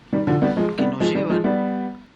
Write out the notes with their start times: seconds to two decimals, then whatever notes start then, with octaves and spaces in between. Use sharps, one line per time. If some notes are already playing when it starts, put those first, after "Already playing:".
0.13 D#3 G3
0.27 D3 F3
0.42 G3 B3
0.56 F3 G#3
0.79 G3 B3
1.00 F3 G#3
1.15 D#3 G3
1.29 F3 G#3
1.44 G3 B3